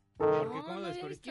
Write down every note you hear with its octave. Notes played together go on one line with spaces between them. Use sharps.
D#3 A4